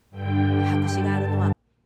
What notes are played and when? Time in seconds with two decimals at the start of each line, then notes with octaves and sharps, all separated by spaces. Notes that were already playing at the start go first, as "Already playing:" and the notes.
0.11 G2 D3 G5
0.50 G5
0.90 A5